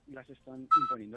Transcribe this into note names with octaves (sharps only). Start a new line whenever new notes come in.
E6